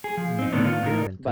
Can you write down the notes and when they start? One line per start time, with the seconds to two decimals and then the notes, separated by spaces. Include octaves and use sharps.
0.04 G#4
0.17 F3
0.39 C4 D#4
0.52 A2 D3 D#3 B3 D4
0.65 F4
0.83 A2 D#4 A#4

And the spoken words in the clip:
Mejor acción o aventura.